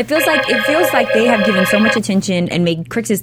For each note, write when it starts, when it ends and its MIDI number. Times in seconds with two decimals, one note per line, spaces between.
0.16 1.98 72
0.16 1.98 73
0.16 1.98 75
0.16 1.98 80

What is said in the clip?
It feels like it feels like they have given so much attention and made Crixus